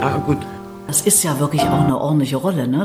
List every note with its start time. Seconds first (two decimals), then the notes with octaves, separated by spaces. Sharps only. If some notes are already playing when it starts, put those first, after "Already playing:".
Already playing: A#2 G3 A#3 G5
1.58 F2 C3 G3 A#3 D4 F5